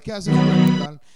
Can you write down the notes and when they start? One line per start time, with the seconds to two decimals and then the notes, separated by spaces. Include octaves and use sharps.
0.25 D#3 F#3 B3 B5